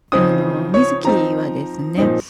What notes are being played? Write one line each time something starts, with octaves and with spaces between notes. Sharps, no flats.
C#3 F3 C4 D#4 D#6
C#5
F3 C4 D#4 A#5
A#2 F3 C4 D#4